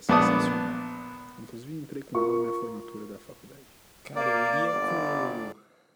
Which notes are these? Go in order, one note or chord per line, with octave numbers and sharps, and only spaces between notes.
A#1 B3 D5 A5 D6 D#6
F4 A#4 C#6
A#3 D5
G1